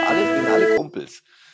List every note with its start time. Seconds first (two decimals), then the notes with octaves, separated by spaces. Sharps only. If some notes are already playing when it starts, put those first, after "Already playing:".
Already playing: E4
0.09 B3
0.24 B3
0.39 A3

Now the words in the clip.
Alles, wir sind alle Kumpels.